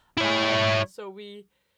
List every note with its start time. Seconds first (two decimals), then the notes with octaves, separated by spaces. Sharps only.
0.17 E4 C#5